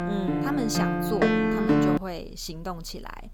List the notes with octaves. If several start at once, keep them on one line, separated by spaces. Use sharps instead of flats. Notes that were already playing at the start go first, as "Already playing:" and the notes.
Already playing: F3
D3
F3
A3
D3